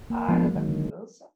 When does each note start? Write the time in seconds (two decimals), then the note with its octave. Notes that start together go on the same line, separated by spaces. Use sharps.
0.10 A#3
0.28 F3 G#3 B3 D4
0.43 F#3
0.56 D#3
0.69 D3